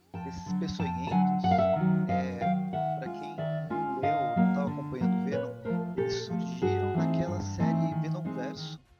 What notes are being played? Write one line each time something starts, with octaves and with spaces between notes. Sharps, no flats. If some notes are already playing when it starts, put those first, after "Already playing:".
F2 G5 A5
D3 F#3
F2 G5 A5
A5
D3 F#3 F#5 G#5
F#2 F#5
F5
E5 F#5
D#3 F#3
F#2 D#5 F5
D#3 F#3 F5 G5
D#3 E5 F#5
G#3 C#4 F4
D#3 D5 E5
G#3 C#4 F4
D3 D#5 F5
F#3 A#3
D3
F#3 A#3
A#2 B4 C#5
F3 A3 A#4 C5
A#2 G4 A4
F3 A3
G2 F#4 G#4
E3 A3 C4 D#4
G2
E3 A3 C4 D#4
D#3
G#3 C4 D#4
D#3